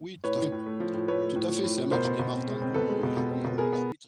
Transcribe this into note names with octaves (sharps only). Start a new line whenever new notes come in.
A2 B4 C#5
A2
A2
A3
F3
A2
A3 B4 C#5
A3
A2
F3
A2
A2
B2 A#4 C5
B2
B2
C4
G#3
C4
B2 A4 B4
G#3
B2
B2
C4
B2
B3 G#4 A#4
B3